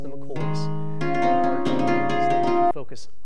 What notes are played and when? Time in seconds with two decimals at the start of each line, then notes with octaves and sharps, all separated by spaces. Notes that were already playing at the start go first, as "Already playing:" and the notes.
Already playing: C#3
0.36 D#3 G#3
1.01 C#4 F4
1.14 F4
1.22 C4 D#4
1.44 C#4
1.65 C#3 G3 A#3 C4 D#4
1.79 D#4
1.87 C#4 F4
2.09 F4 G#4
2.30 D#4 G4
2.43 C#4 D#4 F4